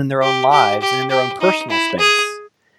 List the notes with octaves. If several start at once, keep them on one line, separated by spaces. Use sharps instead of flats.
G4
G4
G4
G4
D#4
E4
G#4